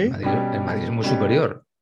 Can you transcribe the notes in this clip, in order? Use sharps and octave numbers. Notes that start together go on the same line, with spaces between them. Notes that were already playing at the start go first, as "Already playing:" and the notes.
B2 G3 C#4 G4
B2 G3 C#4 G4